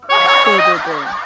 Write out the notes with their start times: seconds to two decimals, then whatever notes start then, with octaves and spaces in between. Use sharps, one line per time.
0.10 C#5
0.28 C#5
0.45 C#5
0.59 D#5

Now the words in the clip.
对对对，